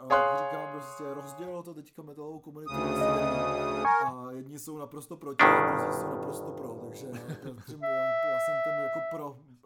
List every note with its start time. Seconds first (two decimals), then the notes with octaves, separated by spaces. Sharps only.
0.10 G#4 C#5 F5 C6 F#6
2.67 D2 C#3 D#6
3.01 D#5
3.85 A#4 G#5 C#6
5.39 G1 G2 B2 D#3 C#4 D4
7.83 E5